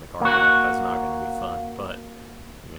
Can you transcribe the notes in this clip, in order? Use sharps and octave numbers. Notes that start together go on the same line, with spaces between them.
A#3 F#4